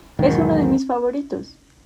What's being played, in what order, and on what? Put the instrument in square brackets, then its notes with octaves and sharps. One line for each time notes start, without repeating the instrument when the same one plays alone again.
[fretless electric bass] E1 B1 G#2 D#3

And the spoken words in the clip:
es uno de mis favoritos.